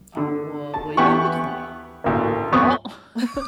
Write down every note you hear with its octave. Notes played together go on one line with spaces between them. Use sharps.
D3
A5
E3 B3 G4 F#5 C#6
A1 D2 A#3
F2 B3 C4 C#6 D#6